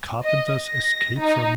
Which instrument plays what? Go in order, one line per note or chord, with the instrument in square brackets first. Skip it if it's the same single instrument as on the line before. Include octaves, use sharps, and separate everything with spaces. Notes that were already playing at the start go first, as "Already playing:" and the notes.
[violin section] D#5
A#6
D#4